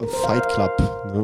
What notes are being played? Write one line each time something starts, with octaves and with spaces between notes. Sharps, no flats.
A#4
C5
F5